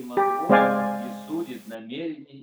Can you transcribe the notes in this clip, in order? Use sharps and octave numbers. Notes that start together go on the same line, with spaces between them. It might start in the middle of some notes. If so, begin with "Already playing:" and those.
G4
G#3 C4 C5 D5 F5 G#5